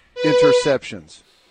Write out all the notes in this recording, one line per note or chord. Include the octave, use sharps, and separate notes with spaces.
B4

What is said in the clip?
interceptions.